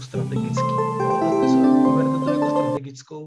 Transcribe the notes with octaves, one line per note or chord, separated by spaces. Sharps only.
C3 E3 G3 G4
A3 A4
C5 C6
A4 A5
G4 G5
G4 G5
E4 E5
G4
C4 C5
D4 D5
D3 A3 C4 C5 C6
C5
D4 D5
A4 A5
C5 C6